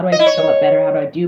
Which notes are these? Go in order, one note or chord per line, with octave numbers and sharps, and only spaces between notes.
D#5
E4
C#5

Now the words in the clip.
do i show up better? How do i do